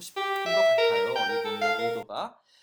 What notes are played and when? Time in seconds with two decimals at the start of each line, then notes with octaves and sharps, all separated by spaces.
0.16 G4
0.46 E5
0.78 A#4
0.94 A#4
1.16 G5
1.29 A#4
1.45 A4
1.62 F5
1.79 A#4